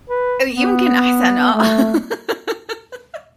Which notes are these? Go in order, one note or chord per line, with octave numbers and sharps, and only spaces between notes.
B4
B3
A3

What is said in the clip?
يمكن أحسن آه.